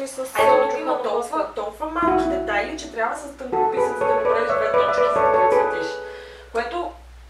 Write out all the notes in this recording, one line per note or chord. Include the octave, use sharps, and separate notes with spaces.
A4 C#5
E4
F#4
F#4 A4
G#4 B4
A4 C#5
B4 D5
C#5 E5
B4 D5
E5
B4 D5
A4 C#5
A4 C#5
G#4 B4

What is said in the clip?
и с Ето тук има толкова, толкова малки детайли, че трябва с тънкописък да направиш две точки, за да ги отсветиш. Което